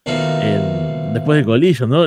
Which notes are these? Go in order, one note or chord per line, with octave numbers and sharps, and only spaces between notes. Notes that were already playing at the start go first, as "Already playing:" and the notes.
D#2 B2 F3 A3 A#3 D#4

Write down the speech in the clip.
después de Collision, ¿no?